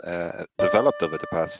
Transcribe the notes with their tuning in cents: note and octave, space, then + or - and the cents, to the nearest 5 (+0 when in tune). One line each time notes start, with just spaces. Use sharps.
D5 +5